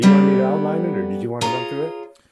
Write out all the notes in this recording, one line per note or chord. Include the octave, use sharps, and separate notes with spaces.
G3 A#3 B3 G4 A4
F4 G#4 C#5 A#5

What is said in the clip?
you wanted me to outline it or did you want to run through it?